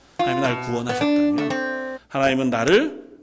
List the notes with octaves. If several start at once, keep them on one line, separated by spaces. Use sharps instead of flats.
F4
B2
B3
D4
A3
C4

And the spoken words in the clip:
하나님이 나를 구원하셨다면 하나님은 나를